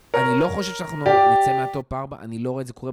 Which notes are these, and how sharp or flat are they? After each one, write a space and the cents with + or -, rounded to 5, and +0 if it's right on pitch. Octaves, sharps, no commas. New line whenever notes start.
A#4 +0 C#5 +0
G4 +0 D5 +0